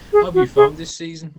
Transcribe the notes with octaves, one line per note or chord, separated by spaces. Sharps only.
G#4
F#4
G#4